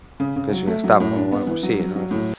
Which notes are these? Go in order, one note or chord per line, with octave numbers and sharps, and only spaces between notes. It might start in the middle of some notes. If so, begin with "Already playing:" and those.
C#3
C#3
F#3
A3
F#3
A2
D4
B3
E3
F#3
F#3
F#3
A2